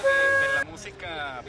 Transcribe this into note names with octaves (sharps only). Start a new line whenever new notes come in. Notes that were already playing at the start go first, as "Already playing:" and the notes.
C#5